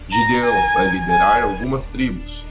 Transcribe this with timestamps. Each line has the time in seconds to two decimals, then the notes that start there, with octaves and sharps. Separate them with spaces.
0.12 A#5
0.44 G#5
1.09 G#5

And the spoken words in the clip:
Gideão vai liderar algumas tribos.